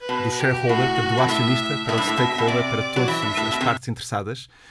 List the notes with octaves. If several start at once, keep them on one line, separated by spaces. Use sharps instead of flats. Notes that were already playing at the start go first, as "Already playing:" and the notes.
Already playing: B4
B2
G4
A2 F#4
B2
A2 E5
A2 E5
G2
A2
B2
B2
C3 D5
F#3
E3 E5
G2
A2
B2
C3